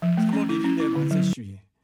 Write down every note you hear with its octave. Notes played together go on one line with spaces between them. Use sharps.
F3
A3
C#4
E4
C#4
E4
D3
F#3